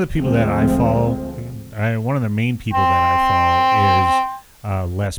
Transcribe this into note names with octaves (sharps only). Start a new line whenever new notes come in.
D2 F3 G#3 A3 C4
G5 C6